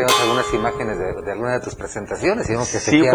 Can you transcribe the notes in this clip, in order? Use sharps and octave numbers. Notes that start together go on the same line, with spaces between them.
G#4 C6 D6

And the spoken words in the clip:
vimos algunas imágenes de, de alguna de tus presentaciones y vimos que Sí, fue la